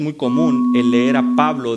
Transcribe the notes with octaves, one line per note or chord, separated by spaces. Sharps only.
B3 C#6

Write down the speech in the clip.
muy común el leer a Pablo